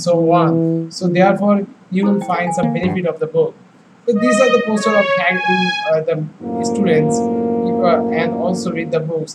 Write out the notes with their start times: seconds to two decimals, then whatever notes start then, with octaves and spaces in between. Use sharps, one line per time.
0.13 E3
1.01 F3
2.03 E4 G#4 C5
2.21 D#5 G5
2.34 A4
2.47 G#5
2.63 A#3
2.83 G2 G4 F#5
4.15 D#5
4.75 C#5
5.25 G#5
6.42 F#2 A2 D3 F3 A#3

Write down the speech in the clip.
so on. So therefore you will find some benefit of the book. So these are the posters of hang in uh, the students uh, and also read the books.